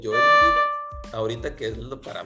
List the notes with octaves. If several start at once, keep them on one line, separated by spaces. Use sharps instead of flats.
D5